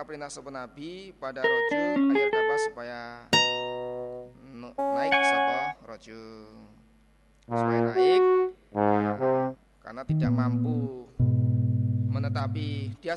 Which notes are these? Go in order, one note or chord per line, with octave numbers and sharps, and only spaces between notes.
A#4
D4
C#4
G#4
A4
B2 A#5
C#4
F#5 G#5 C#6
A#2
F#4
G#2
C3
D#3
A#2 B3
G#2 B2